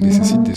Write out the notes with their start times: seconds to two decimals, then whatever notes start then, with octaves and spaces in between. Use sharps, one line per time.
0.01 G3
0.11 G#3
0.21 A3
0.31 A#3